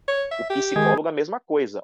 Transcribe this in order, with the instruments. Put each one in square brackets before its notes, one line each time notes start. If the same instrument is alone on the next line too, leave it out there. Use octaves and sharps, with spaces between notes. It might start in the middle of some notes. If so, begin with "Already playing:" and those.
[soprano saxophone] C#5
E5
G4
[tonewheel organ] D#3 G#3 G#4